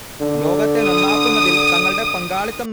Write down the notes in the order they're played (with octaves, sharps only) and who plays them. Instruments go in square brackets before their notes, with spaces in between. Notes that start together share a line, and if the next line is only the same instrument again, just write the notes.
[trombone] D3
[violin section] D#6